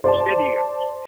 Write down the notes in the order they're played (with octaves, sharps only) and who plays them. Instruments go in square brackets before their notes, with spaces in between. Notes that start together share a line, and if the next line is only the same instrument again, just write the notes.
[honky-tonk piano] C5 D5 A5